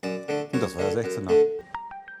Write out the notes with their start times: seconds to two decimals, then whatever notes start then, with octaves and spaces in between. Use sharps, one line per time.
0.03 F#2 D5
0.28 D3 A3
0.54 F#2 C#5
0.79 D3 A3
1.04 F#2
1.29 D3 A3